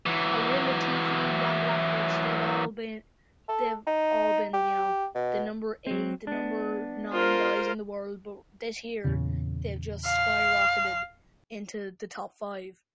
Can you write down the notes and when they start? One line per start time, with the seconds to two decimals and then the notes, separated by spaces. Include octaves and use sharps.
0.06 E3 F#3
3.49 A4
3.87 D#4
4.54 G4
5.15 B2
5.87 F#3 C4
6.27 B3 D4
7.13 F4 A#4 C5
9.04 E2 A#2 C#3
10.05 F5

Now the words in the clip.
Ilir Latifi, Jan Blachowicz, they've all been, they've all been, you know, the number eight, the number nine guys in the world, but this year they've just skyrocketed into the top five